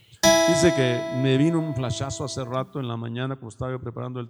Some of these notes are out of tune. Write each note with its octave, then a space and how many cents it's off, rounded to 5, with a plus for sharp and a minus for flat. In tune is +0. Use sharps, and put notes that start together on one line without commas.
E4 +0 G#5 +5